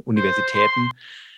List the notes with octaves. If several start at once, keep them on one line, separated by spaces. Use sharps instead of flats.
C5
C6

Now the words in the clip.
Universitäten,